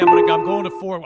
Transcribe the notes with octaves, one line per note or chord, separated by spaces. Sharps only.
F4
A5
G#4